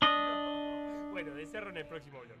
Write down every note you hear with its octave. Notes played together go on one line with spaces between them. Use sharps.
D4 D#5